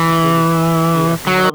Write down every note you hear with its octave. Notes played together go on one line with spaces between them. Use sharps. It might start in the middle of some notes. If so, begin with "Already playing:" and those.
Already playing: E3
F#3